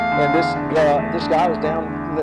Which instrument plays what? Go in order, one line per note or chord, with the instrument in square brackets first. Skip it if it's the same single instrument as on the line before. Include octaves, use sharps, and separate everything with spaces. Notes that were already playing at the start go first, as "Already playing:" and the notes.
Already playing: [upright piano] E2 A3 [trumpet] F5
[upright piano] D3
E2
D4
E2
A3
D4
A3
E2
D3